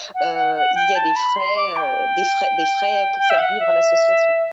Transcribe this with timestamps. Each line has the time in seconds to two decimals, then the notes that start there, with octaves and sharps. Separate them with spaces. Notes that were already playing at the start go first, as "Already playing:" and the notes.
0.14 F#5
0.34 F#5
0.55 F#5
0.75 G5
0.95 A5
1.16 B5
1.36 C6
1.56 D6
1.76 G5
3.18 G5
3.30 E5
3.39 F#5
3.59 E5